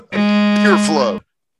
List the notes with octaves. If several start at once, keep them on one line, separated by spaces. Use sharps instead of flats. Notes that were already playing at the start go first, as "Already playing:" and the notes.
G#3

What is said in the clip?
pure flow.